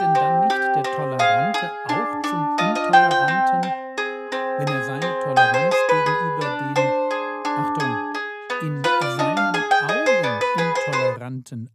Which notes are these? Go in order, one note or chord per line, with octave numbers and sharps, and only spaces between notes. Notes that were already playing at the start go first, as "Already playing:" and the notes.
Already playing: G4 G5
C4
G4
C4
G#4 F5
G#4
D4
D4
F4 D#5
D#5
C4 G5
G5
C4
C4
G#4
C4
G#4
C4
G#4 G5
C5
G#4 C5
B4
G#4
D4
D4 C5
G#4
D4
G#4
G#4
B3
F4 B4
D5
D4 D#5
F5
G#4 G#5
G5
G#4 D#5
C5
B3 D5
B4
G#4 B4
C5
B3 C5